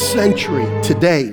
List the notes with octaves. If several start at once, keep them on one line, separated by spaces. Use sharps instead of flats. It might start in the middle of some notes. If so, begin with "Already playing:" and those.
Already playing: F#2 C#3 G#3 B4
G#2 D#3 G#3 A4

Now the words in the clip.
century today